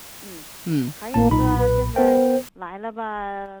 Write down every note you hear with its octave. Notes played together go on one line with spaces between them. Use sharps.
G#1 A2 A#3 A5
B1 A#2 D#4 B5
B4
B3 A#4 C5 G5